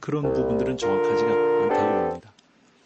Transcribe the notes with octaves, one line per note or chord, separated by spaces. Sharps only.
C2
D3 F4 A#4
B3 C4 D4 G4 A4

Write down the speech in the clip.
그런 부분들은 정확하지가 않다고 봅니다.